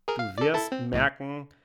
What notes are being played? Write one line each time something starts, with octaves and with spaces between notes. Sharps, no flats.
G#4 A#4
F5
A4 D5
E4 A4 A5
C4
A#1 A2